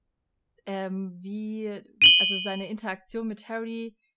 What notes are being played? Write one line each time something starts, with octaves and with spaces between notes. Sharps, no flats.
D#7 F#7 G7